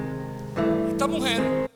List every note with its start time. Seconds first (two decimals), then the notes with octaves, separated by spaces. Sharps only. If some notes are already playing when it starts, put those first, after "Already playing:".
Already playing: C3 D#3 G#3
0.56 G2 E3 A3
1.38 D#3 G#3 C4